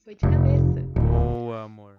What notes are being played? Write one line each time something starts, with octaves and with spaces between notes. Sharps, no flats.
F1
D1